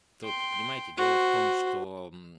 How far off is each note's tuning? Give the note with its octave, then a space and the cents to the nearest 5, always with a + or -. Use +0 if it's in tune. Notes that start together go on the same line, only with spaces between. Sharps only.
G5 +0 C6 +0
F#4 +0 C5 +0